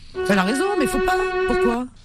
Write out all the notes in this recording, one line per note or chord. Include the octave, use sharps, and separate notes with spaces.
F#4